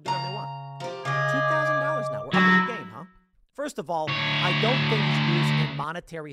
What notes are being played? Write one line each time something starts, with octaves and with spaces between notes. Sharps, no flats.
C#3 A#5
F3 G4
C#3 G#4 D#5 D6
D3 F#3 E4 A#6
D2 C#5